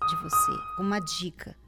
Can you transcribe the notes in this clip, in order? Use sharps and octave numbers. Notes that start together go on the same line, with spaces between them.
D#6
D#6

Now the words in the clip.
de você, uma dica.